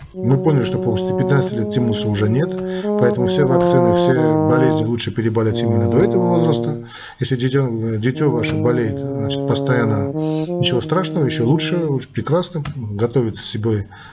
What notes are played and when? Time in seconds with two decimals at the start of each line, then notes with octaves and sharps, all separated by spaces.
0.16 F#3
1.50 G#3
2.16 F#3
2.83 G#3
3.16 F#3
3.49 F3
4.15 D#3
5.49 A#2
8.15 D#3
8.81 C#3
10.14 D#3
10.47 F3
10.81 D#3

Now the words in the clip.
Мы поняли, что после 15 лет тимуса уже нет, поэтому все вакцины, все болезни лучше переболеть именно до этого возраста. Если дитё, дитё ваше болеет значит, постоянно, ничего страшного, еще лучше, лучше прекрасно, готовит себе